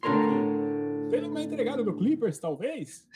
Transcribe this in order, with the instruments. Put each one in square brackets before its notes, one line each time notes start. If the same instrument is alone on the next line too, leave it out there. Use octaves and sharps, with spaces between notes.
[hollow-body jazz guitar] A2 D3 A#4 C#5 C6